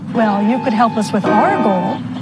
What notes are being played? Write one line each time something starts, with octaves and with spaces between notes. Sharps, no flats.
F#4 A#4 G#5 A5
D#3 F3 D#4 F#4 D#5 G5 A5